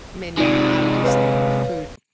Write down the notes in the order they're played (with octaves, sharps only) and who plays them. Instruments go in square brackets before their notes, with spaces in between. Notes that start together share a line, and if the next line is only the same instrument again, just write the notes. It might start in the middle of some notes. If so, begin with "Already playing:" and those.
[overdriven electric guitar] C3 G#3 [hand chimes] D#4 F4 D5
[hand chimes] B4 C#5 F5